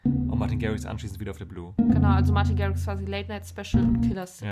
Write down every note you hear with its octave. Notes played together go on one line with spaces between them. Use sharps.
D#2 C#3 B3
A#3
F2 C#3 B3
C#2 B2 A#3